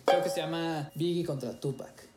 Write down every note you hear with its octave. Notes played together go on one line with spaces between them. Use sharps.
C#5 G5